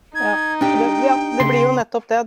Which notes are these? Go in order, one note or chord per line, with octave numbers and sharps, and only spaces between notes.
D#4 G#6
D4 G4 G5
C#3 C6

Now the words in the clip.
Ja det, ja, det blir jo nettopp det.